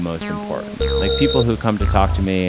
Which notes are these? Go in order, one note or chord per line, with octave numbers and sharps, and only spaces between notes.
G#3
C#2 A#4
A1 E2